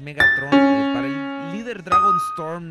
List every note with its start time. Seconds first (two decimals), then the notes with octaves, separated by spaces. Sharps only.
0.20 A6
0.52 C#4
1.92 D#6